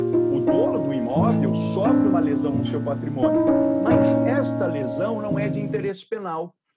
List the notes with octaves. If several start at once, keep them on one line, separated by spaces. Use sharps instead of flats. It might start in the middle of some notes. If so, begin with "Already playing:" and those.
Already playing: A#2 F4 G4
D#4 F4
C#4 D#4
A2 E3
C4 D4
A#2
D#4
E4
C#4 D#4
E4
A#2 C#4 D#4
C3 D#3